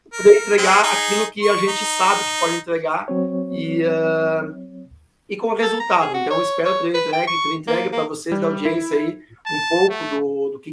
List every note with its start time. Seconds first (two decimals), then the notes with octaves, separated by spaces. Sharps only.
0.13 A#4
0.58 G#3 C4
0.83 D#4 G#4
1.42 C#6
1.69 D#4
3.08 F#3 C4 C#5
5.62 A4
5.80 A#5
6.01 G#4
6.14 F#4
6.30 C#5
6.65 C#5
6.94 B4
7.13 G5
7.27 C#6
7.68 A#3
7.93 A#3
8.32 G3
8.65 E4
9.47 A5
9.90 A3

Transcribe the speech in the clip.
poder entregar aquilo que a gente sabe que pode entregar e, uh, e com resultado. Então, espero poder entregue, entregue para vocês da audiência aí um pouco do, do que,